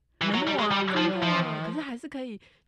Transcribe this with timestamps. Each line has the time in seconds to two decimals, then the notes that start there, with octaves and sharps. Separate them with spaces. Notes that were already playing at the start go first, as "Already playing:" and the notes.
0.22 E3
0.34 F#3
0.47 G3
0.59 G#3
0.72 G3
0.97 F3
1.22 F3